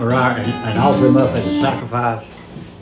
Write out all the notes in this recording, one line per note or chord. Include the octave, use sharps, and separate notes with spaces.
B3
G#4
G3
D3
E2
D4
G#3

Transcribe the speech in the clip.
Moriah and, and offer him up as a sacrifice?